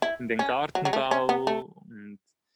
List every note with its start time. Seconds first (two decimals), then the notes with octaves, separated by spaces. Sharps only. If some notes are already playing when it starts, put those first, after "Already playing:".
0.02 E4
0.39 C#4
0.75 F#3
0.85 F#3
0.93 A3
1.11 C#4
1.29 B3
1.47 A3